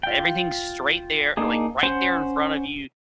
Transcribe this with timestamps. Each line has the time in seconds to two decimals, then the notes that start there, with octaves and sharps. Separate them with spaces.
0.03 F4 G5
1.37 A#3 D4 D#4 G#4
1.83 C#4 C5 F#5 C6